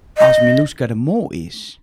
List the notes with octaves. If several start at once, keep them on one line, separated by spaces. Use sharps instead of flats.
D#5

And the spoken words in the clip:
als Miluska de mol is?